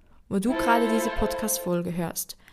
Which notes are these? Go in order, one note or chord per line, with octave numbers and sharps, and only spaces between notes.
E4 F4 A4 C5